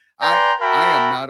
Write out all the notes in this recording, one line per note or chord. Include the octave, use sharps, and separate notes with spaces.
B4 D5 G5 G#5 A#5 C6
F#4 A#4 E5 G5 A5 B5